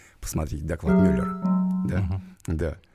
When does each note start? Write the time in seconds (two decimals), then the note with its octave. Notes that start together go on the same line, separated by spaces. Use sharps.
0.86 F#3 G4 G#4 E5 F6
1.20 E6
1.42 F#3 G#3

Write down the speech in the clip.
посмотрите, доклад Мюллера, да, uh-huh. да,